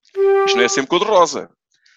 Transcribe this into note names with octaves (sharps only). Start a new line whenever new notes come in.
G4